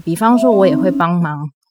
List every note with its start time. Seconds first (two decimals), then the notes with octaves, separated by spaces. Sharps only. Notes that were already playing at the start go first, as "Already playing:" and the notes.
0.21 A3
0.33 E5
0.52 C4
0.67 D#4
0.86 C#4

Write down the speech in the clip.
比方说，我也会帮忙。